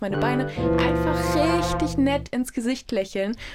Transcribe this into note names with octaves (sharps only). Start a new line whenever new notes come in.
G2 D3 F#6
C#2 A#2 E3 F3